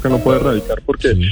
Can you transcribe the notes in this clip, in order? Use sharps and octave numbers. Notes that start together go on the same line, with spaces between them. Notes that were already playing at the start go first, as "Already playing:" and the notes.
D#4 C#5 E5
G2 A#4 C#5
A#3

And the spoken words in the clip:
qué no puede erradicar porque